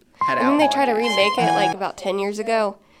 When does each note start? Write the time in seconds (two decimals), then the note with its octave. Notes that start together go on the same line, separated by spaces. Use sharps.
0.21 C6
0.62 G#5
1.03 C6
1.38 E3 F#5 G#5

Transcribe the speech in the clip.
had and then they tried to remake it like about 10 years ago,